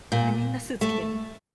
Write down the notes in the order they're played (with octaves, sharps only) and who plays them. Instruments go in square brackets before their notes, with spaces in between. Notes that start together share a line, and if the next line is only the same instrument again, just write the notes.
[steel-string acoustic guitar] A#2
A3